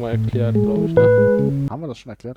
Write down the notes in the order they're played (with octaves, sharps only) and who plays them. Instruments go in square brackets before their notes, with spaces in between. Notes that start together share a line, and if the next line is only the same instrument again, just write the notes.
[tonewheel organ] A2
A2
G#3
E3
[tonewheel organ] A2 [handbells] B4
[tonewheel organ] G#3
C#3